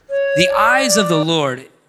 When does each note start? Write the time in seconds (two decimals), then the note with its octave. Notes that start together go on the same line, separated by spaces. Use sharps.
0.09 C#5
0.48 D5
0.85 D5